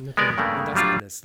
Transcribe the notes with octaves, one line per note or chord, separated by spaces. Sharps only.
G#3 B3 A#4 D5
G2 C#3 A3 A#3
F#3 G3 D4 F4